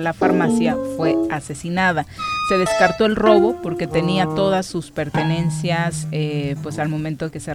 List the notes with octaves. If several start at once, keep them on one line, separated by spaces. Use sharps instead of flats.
C4 D#4 F#4 G4 A4
A#3 A4
C#4 C5
E4 G#4 C#5
D#6
A4 E5
F4
D#3
D#3 G#5